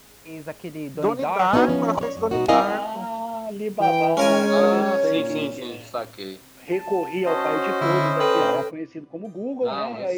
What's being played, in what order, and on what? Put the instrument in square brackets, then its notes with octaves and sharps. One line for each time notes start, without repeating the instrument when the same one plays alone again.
[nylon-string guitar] B3 D4 D#4 F#4 B4
F3 C#4
C#5 D5
F#2
B2 D#4 F#4
C4 E4 A#4 D#5 F5 G#5
[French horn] E3 [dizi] G5
[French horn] G#3 [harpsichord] C#4 A#4 G#5 [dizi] C#5
[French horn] A#2
[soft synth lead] A5
[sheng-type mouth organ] C#4 C5 D#5 [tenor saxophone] F#4
[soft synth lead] D3 [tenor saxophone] E4
[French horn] A4 [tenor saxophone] B4 [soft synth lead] G5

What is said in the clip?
Fez aquele Donnie, Donnie Darko. Darko, ela fez Donnie Darko. Ah, Alibaba, não. agora Ah, eu sei sim, quem sim, que sim, é. saquei. Recorri ao pai de todos aqui, Tá. mais conhecido como Google, Não, né?